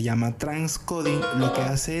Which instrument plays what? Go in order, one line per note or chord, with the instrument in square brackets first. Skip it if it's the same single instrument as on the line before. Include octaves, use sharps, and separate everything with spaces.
[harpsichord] E3 A3 B4 C5
F4 A#4 B4 C#6
B2 D3 A#3 C#4
D2 C3 F#3 A#3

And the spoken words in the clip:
llama transcoding lo que hace